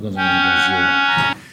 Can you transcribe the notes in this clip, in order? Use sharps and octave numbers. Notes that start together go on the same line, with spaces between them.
C#4 G5
F#5
C#4 F#5
A#5